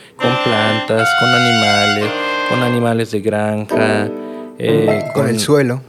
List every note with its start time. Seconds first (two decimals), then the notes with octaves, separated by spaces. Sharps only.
0.20 C4 D4 A5
0.98 F5 F#5
2.02 D#3 D4 C5
3.70 G3 B3 D#4 E4 A4
4.67 D3 D#3 F3 A#3
4.88 E5 C7